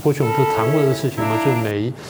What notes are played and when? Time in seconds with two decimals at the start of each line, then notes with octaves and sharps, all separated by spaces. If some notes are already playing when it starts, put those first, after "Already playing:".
0.22 A4 A#4 A5 B5
0.55 C#4 E4 C#5
1.17 D4 E4 F5 A#5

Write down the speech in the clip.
过去我们不是谈过这个事情吗？就是美